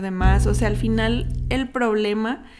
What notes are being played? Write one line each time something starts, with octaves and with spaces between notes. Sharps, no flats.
E1 B1